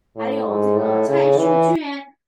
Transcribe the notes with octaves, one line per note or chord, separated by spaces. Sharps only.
A2
G#2
A2
C#3
E3